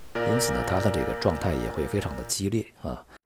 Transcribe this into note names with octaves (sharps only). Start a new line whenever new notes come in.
A#2 A#4 D5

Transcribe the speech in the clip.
因此呢，他的这个状态也会非常的激烈啊。